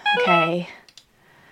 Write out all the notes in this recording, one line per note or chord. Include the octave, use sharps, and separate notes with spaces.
G#5
B4
E5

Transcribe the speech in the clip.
okay.